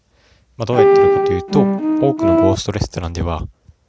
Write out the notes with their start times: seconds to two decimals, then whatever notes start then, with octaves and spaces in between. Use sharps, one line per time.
0.74 G4
1.50 G3
1.82 D#4
2.20 E4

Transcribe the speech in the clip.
まあ、どうやってるかというと、多くのゴーストレストランでは、